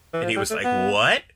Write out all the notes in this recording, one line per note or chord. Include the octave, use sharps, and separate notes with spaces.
E3
F3
G3
A3
B3